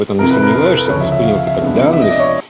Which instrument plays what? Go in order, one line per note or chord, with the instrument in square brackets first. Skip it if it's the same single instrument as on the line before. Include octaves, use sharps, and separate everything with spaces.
[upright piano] F2 C3 E3 A#4
B4
A#4
A#4
A4
B4
D2 C#3 F3 C#5
E5
E5
F5
F5
E5
C3 F3 G#3 B3 D4
E5
D#5
D5
C#5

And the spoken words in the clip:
этом не сомневаешься, то есть принял это как как данность,